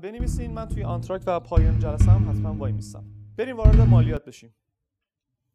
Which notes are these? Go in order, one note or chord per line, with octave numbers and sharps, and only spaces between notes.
E3
D#3
A#2
A2
G#2
B2
A#2